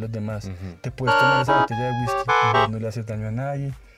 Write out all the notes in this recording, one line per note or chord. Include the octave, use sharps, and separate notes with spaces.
D4 A#4 C#5 F6 F#6
C#4 D#4 E4 G#4
G#5
G4 C#5
A4 B4 F#5 G#5 C6 D6
G4 G#4 C5 E5 A#5 C#6